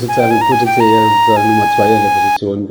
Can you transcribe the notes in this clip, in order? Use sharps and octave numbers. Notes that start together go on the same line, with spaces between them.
G#5
G5
G#5
A#5
G#5
G5
A#5
G#5